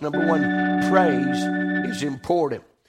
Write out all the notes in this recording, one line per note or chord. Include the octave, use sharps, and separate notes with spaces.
F#3 D4 F#5 A6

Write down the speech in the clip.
Number one, praise is important.